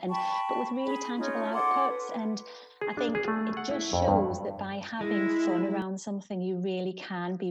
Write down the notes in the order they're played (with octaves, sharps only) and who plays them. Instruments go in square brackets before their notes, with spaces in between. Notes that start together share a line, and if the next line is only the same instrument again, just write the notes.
[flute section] G5 A5 B5 C#6
G#4 B5
C#4 D#4 F4 C#5
A4 F#5 C6 D6
B4
[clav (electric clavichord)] G#4
D4
G#4
A3
F#5
E4
F2
G2
[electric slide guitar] G#3 [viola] E4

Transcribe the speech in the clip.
and, but with really tangible outputs. And I think it just shows that by having fun around something, you really can be